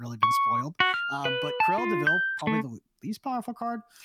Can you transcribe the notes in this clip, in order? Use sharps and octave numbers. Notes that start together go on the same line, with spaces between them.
C#6
F#4
F6
B4
A5
F4
G6
A3